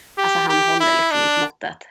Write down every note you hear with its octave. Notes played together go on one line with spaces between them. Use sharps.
G4
G4
E4
D4